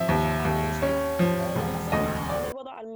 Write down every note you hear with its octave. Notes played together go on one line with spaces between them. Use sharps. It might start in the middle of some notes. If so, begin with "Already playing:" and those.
Already playing: F3 E5
D#2
D#2
C#4
F3
E1
D2 D#5
D5